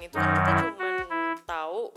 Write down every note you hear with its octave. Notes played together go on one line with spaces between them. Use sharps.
F#2 D#3 F#3 D#4
E4
F#4
E4